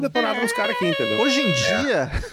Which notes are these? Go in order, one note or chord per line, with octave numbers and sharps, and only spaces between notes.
D#4
C#4
B3
A#4
B4
C#5
B4
D#5
C#5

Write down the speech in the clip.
detonada nos caras aqui, entendeu? Hoje em dia,